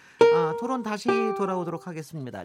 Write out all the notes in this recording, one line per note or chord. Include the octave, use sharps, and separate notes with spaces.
A#4
G4